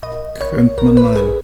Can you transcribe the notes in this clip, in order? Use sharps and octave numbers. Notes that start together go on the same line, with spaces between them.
A#1 D#5
A#1 C#5
A#1 A#4
B4
A#1 G#4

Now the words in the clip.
Könnte man meinen.